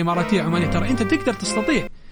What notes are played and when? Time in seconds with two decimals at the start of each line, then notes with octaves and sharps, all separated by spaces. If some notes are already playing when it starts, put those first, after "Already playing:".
0.12 A3 D#4 A#4 B4 E5
0.51 G2 A#2 G3 G#3 A#3 C4
0.93 G4
1.43 G#3 F4 C5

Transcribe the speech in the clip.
إماراتية عمانية. ترى أنت تقدر تستطيع.